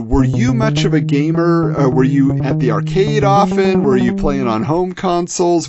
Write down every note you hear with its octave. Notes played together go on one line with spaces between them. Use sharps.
C3
B2
C3
D3
D#3
E3
D#3
D#3
D#3
C#3
D3
D#3
D3
C#3
F#3
G3
G3
F#3
G#3
G3
F#3
G3